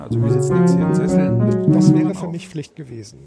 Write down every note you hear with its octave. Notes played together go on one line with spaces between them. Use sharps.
A#2
C#3
F#4
F3 F#4
C#4
D#3
F#3
F#3 C#4
A#2
G#3
F#3
D#3 F#3
D#3